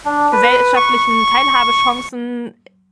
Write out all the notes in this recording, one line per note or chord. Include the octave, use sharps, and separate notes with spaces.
D4
B4
C#6